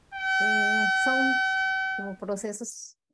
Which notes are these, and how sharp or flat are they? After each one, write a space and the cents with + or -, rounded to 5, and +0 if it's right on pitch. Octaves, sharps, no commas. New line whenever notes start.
G5 -45